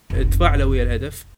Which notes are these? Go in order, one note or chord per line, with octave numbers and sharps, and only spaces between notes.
F1 B1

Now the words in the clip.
تفاعلوا ويا الهدف